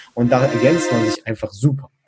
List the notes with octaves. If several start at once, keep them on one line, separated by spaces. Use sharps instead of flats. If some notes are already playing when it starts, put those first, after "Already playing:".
D#4 F4 C5 A6 B6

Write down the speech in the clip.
Und da ergänzt man sich einfach super.